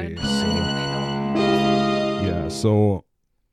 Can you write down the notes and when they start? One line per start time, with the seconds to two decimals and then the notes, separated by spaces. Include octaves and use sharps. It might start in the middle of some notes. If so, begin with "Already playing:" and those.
0.21 C#2 F#6
1.35 E4 G4 D#5 F5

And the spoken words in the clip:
face. So I hate when they don't do stuff like that. Yeah, so